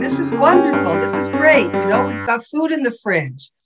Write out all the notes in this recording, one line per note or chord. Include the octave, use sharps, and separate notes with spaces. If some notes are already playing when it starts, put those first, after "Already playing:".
Already playing: F2 G4
C#3
A#3
C#4 G4
G2
G3
G2
C#4
G2
G3
G2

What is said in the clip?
This is wonderful. This is great. You know, we've got food in the fridge.